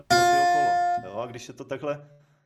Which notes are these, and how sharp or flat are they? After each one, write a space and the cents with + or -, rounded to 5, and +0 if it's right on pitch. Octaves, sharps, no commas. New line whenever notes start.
F4 +15